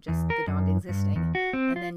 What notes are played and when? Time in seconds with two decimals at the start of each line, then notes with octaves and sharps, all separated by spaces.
0.08 E2
0.30 A#4
0.47 F#2
0.89 G2
1.16 E2
1.35 F#4
1.53 C4
1.76 F4